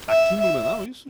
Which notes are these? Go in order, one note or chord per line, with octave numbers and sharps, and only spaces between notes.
E5
E5